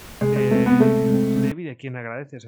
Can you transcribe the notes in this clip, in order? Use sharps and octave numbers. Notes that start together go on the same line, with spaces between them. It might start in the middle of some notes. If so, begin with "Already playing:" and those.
C3 G#3
G#3
G#3 A3 C4
B3
C3 A3
G#3 C4